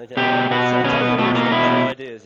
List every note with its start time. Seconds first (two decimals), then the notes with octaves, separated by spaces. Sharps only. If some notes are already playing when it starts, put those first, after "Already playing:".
0.17 B2 G4
0.51 B2 F#4
0.84 B2 C#4
1.01 B3
1.18 B2 A3
1.35 A#3
1.52 B2 E4